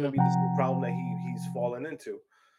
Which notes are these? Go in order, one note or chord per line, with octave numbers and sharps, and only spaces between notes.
C3 F3 F#5 G5 A#5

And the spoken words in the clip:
gonna be the same problem that he he's fallen into.